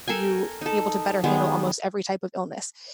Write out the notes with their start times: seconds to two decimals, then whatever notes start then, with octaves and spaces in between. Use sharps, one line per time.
0.08 A4 A#4 G5 G#5
0.61 D#4 A4
1.24 D#3 G3 G#3 B3